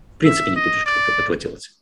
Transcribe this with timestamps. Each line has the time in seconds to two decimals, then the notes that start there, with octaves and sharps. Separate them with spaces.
0.25 E5
0.56 D#5
0.86 D5